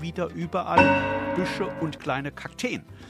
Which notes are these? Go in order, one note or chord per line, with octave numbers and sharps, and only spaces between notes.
G1 C#4 A#5 F#6 E7